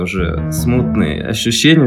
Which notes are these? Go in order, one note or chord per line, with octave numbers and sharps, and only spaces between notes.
D#2
D#3
D#2
A3